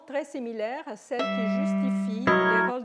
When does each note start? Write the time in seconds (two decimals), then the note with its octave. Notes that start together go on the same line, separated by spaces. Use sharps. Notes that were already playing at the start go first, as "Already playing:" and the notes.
1.19 G3 E5
2.27 F#3 E4 A#4 C#5 D#5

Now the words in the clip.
très similaires à celles qui justifient les rôles